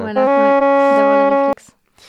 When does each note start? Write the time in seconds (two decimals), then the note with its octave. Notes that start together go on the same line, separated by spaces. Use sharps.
0.16 C4
0.27 C#4
0.61 C#4
1.31 C#4